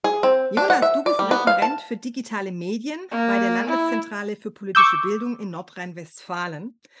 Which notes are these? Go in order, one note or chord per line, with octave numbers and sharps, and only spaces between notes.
G#4
C4
D4
F#5
E5
D5
G3
B3
F5
A5
A#3
E4
C#6 D6 E6 G6